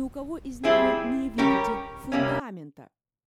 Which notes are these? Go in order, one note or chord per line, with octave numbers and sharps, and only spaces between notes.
G3 C4 E4 G#4
G3 C#4 G4 A#4
C3 G3 A#3 C#4